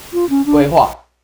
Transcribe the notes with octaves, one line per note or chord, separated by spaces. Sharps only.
F4
C#4
D4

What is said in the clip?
规划